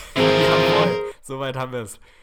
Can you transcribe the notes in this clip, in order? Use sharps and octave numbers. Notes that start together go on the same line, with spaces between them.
G#1 E3 F3 C4 G#4 A#4 C5